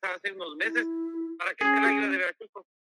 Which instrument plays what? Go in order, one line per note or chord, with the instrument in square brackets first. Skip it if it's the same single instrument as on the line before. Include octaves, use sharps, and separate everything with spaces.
[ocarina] E4
[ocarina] C#4 [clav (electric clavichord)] G#4